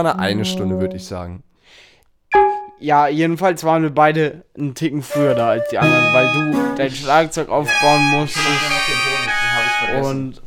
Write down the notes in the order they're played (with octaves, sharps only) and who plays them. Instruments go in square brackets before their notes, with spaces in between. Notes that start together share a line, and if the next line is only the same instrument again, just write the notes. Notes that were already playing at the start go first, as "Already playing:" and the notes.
[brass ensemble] F#3
[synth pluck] G4 G#5 G#6 D7
[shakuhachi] D5
[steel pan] D#3 D#4 F4 [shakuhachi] D#5 [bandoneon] G#5 D#6
[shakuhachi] B3 [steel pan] C#4
[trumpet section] D#4 G4 G#5
A#3 E4 G4 G#4
D#4 G4 C#5 D#5 G5
D#5 F#5 G#5